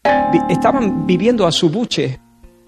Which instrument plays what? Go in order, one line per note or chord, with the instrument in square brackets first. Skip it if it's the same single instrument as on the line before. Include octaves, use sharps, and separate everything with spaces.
[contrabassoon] D1 [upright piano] C4 A6 [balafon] D5 [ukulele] G#5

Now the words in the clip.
Estaban viviendo a su buche.